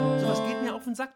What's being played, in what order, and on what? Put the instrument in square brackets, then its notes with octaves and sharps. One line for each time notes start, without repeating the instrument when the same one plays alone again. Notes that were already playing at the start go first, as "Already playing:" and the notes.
Already playing: [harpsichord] D3 [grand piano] C4
[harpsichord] A3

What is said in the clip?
Sowas geht mir auf den Sack.